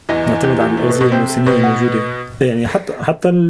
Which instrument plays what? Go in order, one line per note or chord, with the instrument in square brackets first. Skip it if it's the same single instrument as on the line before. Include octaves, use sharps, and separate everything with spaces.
[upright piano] E2 E3 [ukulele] D#5
[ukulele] D#5
G4
G4
[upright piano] A2 A3 [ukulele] C5
[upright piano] B2 B3
[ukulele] A4
[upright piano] B2 B3
[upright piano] C3 C4 [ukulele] C5
[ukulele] A4
[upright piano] B2 B3 [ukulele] C5
[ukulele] F#5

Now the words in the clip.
نعتمد على الأغذية الموسمية الموجودة. يعني حتى حتى